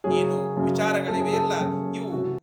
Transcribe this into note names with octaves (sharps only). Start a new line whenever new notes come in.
F#2 C#3 F#3 C#4 G#4
F#2 C#3 F#3 C#4
F#2 C#3 F#3 C#4 A4
G#4
A4
F#2 C#3 F#3 C#4
C3 E3 G#3 C4 F#4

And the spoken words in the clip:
ಏನು ವಿಚಾರಗಳಿವೆಯಲ್ಲ ಇವು